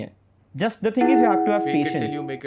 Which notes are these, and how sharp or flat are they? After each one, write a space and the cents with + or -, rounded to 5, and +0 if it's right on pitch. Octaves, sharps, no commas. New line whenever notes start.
E4 +0 G#4 +0 F#5 +0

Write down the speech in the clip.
है। Just the thing is you have to have patience you make